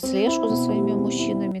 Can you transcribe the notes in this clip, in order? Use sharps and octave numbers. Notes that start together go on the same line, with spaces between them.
C4
E4
B2
G3
C4
E4